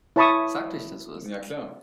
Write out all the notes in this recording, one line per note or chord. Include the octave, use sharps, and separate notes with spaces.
E4 C#5 A5 B5 C#6 D#6